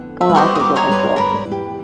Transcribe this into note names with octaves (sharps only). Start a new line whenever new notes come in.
E5
F#4 G4 C5 D#5
D6 D#6
C#5 A#5 C6
A#4 B5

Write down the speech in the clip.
公老鼠就会说